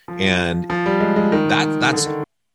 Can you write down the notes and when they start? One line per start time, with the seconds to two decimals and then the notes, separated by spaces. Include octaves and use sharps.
0.08 F3
0.70 F3
0.86 G3
1.00 G#3
1.16 G#3
1.32 D#3
1.93 D3
2.06 D#3